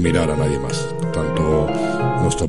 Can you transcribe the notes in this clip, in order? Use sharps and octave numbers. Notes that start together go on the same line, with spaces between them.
C#3 A#4
G#4
C#3 A#4
E3 A#4
E3 C5
A#4
C4 C5
E3 C#4 C#5
E4 E5
G#3 F4 F5
E5
F4 F5
C3 G#4 G#5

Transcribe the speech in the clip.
mirar a nadie más. Tanto nuestro